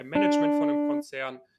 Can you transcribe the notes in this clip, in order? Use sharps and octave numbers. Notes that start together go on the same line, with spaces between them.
D4